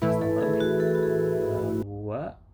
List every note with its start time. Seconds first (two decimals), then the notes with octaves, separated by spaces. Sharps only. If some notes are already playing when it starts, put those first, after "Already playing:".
0.02 A2 E3 A3 E4 B4
0.21 A4
0.41 G#4
0.60 F#4
0.80 A4
0.87 G#4
0.95 F#4
1.03 G#4
1.59 F#4